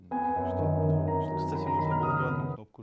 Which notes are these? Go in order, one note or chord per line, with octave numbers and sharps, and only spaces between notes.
B3 G#5
F#2
D#3
D#3
F#2 A#5
F#3
F#3 B5
A#5
D#3 B5
F6
C#3 D#6
B3